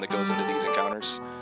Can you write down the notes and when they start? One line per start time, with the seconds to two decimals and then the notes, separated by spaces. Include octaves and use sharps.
0.10 G3
0.29 A4
0.48 A4
0.67 D5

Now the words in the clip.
that goes into these encounters,